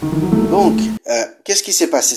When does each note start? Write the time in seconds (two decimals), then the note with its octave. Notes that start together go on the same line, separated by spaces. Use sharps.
0.02 D#3
0.12 E3
0.22 F#3
0.32 A3